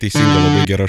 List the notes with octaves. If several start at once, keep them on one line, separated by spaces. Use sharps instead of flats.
D3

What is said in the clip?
teisinga, labai gera